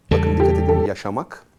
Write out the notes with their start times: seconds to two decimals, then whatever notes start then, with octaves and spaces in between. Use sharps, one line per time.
0.11 E2 C#3 G3 A4
0.40 G4
0.68 A4